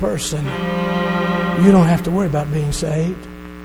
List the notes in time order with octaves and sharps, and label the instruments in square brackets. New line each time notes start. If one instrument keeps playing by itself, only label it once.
[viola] F3 G3